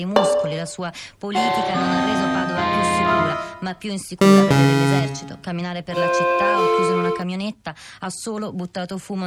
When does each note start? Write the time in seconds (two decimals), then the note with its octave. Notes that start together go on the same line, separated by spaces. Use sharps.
0.16 D5
1.35 F#4 C#5 D5 F#5 A5 C6
1.74 E3 F#3 C4 D#5 G5 A5
2.57 F2 G#3 D#4 F4
3.06 E4 D#5 E5 B5 F6
4.21 G3
4.51 C#3
5.94 F4 C5
6.56 A4